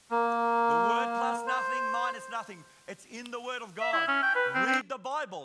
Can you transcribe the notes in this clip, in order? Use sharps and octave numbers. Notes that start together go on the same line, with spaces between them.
A#3
C5
E5
E4
C#4
G5
B4
C4
C4